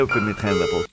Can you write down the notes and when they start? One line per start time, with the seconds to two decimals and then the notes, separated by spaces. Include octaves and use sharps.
0.09 E6 F6 D7
0.47 G#4 A4